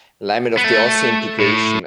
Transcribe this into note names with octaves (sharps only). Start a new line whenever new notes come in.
B3
A3
A2